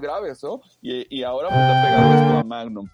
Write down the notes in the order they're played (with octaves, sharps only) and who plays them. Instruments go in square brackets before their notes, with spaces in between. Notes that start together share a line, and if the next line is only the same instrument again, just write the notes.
[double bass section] C3 [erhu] G5
[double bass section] D3 A#3